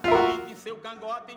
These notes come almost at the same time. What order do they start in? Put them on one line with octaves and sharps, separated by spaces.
F4 E5 A#4 F#4